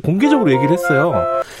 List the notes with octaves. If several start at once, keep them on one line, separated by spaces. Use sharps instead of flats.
F4 A4 C5 A5
A#4 A#5
F5 F6
E5 E6